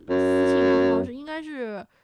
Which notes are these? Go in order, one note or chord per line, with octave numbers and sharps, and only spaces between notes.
F#2